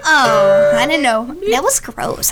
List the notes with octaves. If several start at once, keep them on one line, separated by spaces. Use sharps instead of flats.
D3 G3 D4 D5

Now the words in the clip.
Oh, I didn't know. That was gross.